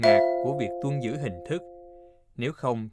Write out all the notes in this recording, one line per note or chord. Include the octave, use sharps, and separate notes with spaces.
F4 C5 E5 F5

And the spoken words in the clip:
ngạt của việc tuân giữ hình thức. Nếu không,